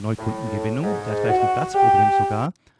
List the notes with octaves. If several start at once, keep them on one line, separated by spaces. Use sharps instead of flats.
A2
G#2
F#4
G4